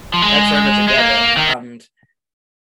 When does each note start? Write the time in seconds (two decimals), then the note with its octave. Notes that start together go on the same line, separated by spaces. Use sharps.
0.14 F3
0.22 G#3
0.89 G#3
0.98 A#3
1.37 D#3